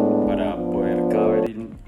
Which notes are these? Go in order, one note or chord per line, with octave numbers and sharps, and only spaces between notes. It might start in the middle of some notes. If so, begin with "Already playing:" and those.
Already playing: A2 G#3 B3 D4
F3 B3 D4
A4 C#5